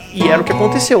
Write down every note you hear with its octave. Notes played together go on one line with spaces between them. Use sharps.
F#3 A#3 E4
B2 C#4